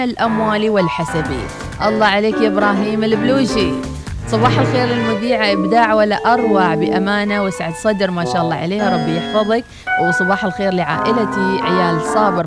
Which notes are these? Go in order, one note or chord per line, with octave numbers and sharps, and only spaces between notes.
A1 E2 D#3 G#4 A5 B5
D#5
A5 B5 C#6 F6
A1 G2 C4 G5 A5 F#6
G1 C#7
C3 F3 C#5 B6
D4 F#4 C#5
C4 F4 F#4 A#4 C5 D5
D2 A3 G#4 E5
C3 D#3 G3 G#3 D4
C4 G4 A4 C5 D5
A#2 D3 D#3 G#3
B4 D5
A#4 C5 D5
D4 D#4 D5 D#5 C#6
A4 F5 G5 G#5 A#5
G#3 B3 D#4 A4 E5 G5
B4 C#6
A5
B2
C#3 A#3 C5 F#5 G#6
F#5
B4
C3 G#3
A#4 B4
A3 F4
D3 A#3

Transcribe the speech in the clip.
الأموال والحسب. الله عليك يا إبراهيم البلوشي صباح الخير للمذيعة إبداع ولا أروع؟ بأمانة وسعد صدر ما شاء الله عليها ربي يحفظك. وصباح الخير لعائلتي عيال صابر